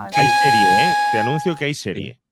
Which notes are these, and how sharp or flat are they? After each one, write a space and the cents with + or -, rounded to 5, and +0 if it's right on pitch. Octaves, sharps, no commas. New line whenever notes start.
G#5 -5